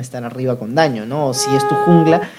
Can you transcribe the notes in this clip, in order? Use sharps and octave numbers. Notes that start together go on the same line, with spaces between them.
G#4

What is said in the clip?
estar arriba con daño, ¿no? O si es tu jungla,